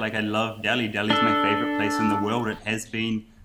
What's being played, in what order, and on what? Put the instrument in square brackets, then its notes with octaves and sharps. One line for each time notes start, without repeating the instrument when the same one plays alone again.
[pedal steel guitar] D4 A4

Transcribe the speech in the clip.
Like I love Delhi. Delhi's my favorite place in the world. It has been